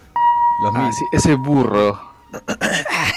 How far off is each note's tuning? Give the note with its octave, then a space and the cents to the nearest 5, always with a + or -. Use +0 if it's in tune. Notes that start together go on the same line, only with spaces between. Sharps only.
A#5 +40